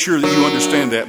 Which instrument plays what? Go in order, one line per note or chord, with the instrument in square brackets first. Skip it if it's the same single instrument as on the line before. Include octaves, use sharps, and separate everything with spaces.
[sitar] F#3 [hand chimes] D4 A#4 E6